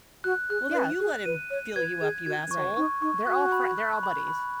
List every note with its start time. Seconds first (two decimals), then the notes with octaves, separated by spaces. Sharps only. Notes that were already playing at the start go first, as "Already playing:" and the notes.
0.24 F#4 F#6
0.50 G#4 F#6
0.75 B4 F#6
1.00 G#4 F#6
1.26 B4 D#7
1.51 C#5 F#6
1.76 B4 G#6
2.01 G#4 G#6
2.26 F#4 G#6
2.51 C#6
2.77 D#4 C#6
3.01 D#4 C#6
3.27 F#4 F#6
3.52 B5
3.78 F#6
4.03 B5
4.28 B5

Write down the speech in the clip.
Well, Yeah. then you let him fill you up, you asshole. They're all fr- they're all buddies.